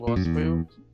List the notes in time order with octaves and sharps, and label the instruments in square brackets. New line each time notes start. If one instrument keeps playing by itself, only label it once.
[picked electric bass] A#2
F#2
E2